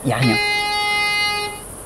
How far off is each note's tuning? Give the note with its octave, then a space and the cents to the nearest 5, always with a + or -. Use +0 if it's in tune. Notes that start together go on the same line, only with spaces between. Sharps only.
G#4 -5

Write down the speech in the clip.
Il n'y a rien.